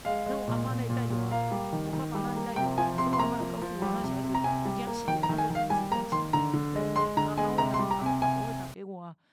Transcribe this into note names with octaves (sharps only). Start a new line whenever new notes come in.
G#3 F5
G#3
A#2
A#2
A#2
A#2
A#3 F5
G3
D#3
D#3
G3
A#3
C3 G5
F3 G#5
C3 C6
C6
A#3 A#5
F3
F3
G3
C3
C3
A#5
C3 G#5
G3
A#3
D#3 G5
A#5
D#3
G#5
D#3
F5
G3 G#5
A#3 A#5
D#3 C6
D3 A#5
D3
G#3
G#3 C6
D3 A#5
G#3 G#5
C3 A#5
C6
G3
A#5
C3 G#5
C3 G#5
C3